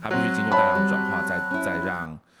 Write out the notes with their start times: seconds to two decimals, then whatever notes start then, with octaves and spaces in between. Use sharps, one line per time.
0.11 F#3 C4 F#6
0.52 C#5 A5 B5
0.75 G3
1.51 C#4 E4